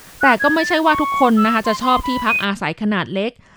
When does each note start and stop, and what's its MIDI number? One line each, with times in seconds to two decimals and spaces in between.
0.21 0.32 90
0.40 0.55 92
0.58 0.78 93
0.84 1.28 85
1.37 1.57 88
1.65 1.76 84
1.82 2.01 84
2.03 2.26 83
2.28 2.38 99